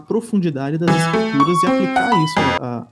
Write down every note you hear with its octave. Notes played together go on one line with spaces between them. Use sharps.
E3
A3
C#6
C4
F#5
B5
F2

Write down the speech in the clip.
profundidade das escrituras e aplicar isso a,